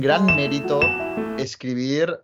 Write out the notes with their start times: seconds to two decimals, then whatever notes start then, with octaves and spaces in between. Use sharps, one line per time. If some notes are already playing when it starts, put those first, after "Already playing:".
0.10 G#3
0.28 E4 E7
0.46 A3
0.64 F#3
0.81 F#3 E7
1.00 E4
1.17 A3